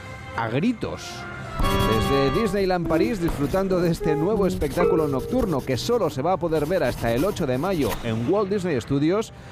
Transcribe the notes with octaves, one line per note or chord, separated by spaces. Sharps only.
G3 C#5 C#6
G3 G4
E4
G#1
F#1
G#4
F#3
G#4 A#4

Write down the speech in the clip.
a gritos. Desde Disneyland París disfrutando de este nuevo espectáculo nocturno que solo se va a poder ver hasta el 8 de mayo en Walt Disney Studios,